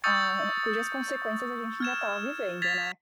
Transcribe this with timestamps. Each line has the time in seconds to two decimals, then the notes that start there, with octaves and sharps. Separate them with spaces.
0.04 C#6 D#6 E6 G6 A6 C#7
1.80 F6 G#6 E7
2.62 G#6 A6 B6 F7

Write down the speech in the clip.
a, cujas consequências a gente ainda está vivendo, né?